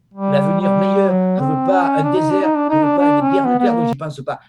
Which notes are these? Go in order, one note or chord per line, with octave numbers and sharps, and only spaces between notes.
G3
G3
F#3
C4
C#4
D4
D#4
D4
D#4
D4
D#4
D4
D4
C#4
B3
B3
A#3